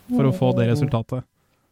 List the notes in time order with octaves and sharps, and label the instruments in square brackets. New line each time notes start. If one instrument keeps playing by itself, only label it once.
[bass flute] B3
A3
F#3
F#3
D3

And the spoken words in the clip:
for å få det resultatet?